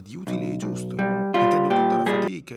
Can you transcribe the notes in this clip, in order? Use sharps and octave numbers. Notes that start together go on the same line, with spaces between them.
B1
B1
G3
G3 F4
A#2 G4
G3 G#4